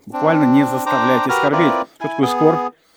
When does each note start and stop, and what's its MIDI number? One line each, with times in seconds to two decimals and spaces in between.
0.13 0.84 60
0.13 0.84 62
0.86 1.25 62
0.86 1.25 72
0.86 1.25 79
0.86 1.25 82
0.86 1.25 86
1.29 1.48 66
1.29 1.48 67
1.29 1.48 70
1.29 1.48 71
1.29 1.48 82
1.29 1.48 89
1.52 1.82 60
1.52 1.82 64
1.52 1.82 65
1.52 1.82 70
1.52 1.82 71
1.52 1.82 74
2.01 2.19 64
2.01 2.19 80
2.22 2.67 59
2.22 2.67 68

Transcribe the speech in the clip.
Буквально не заставляйте скорбеть. Что такое скорбь?